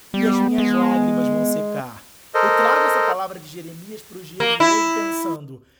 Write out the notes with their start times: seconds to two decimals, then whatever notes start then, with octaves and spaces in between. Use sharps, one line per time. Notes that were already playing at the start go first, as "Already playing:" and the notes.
0.14 G3 B3
0.58 G#3
2.34 A4 A#4 C5 D#5
4.40 A#3
4.60 E4